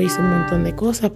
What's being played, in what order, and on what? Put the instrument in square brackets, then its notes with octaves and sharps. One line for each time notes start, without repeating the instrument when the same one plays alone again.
[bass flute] C#3 [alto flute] D4 [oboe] G4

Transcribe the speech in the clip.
hice un montón de cosas,